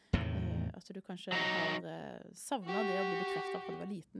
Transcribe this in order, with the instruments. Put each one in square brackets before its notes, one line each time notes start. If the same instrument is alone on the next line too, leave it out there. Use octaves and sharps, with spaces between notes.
[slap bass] E2 A2 C3 D#3
[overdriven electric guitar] F#3 D#4
[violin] F#4 G4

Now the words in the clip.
At du kanskje har savna det å bli bekrefta fra du var liten.